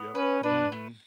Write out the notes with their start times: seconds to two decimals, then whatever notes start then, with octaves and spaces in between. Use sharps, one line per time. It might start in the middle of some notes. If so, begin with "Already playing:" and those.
Already playing: B3
0.15 C#4 B4
0.43 D4 B4
0.72 A3